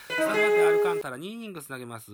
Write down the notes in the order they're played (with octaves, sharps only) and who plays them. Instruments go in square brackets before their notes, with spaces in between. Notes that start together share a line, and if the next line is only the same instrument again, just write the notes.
[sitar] B4
D#4
C4
G#4